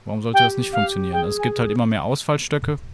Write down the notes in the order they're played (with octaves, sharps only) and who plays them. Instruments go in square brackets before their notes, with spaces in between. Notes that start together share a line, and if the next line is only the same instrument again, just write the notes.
[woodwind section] G4 [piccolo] G5
[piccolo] F5
[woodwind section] G#4 [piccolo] G5
[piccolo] G#5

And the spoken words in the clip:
Warum sollte das nicht funktionieren? Also es gibt halt immer mehr Ausfallstöcke,